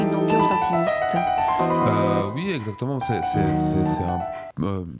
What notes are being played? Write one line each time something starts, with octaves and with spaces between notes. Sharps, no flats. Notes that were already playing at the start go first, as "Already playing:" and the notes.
Already playing: E3 G3 D#4 A4 G5
A5
B5
A5
F#5
E5
D#5
F#5
G5
F#5
A5
C6
E3 B3 F#4 C5 D#5 C6
B5
C6
B5
G5
F#5
F#5
D#2 D#3 F#3
A5
G5
F#5
E5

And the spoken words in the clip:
une ambiance intimiste? Euh, oui, exactement. C'est, un, euh,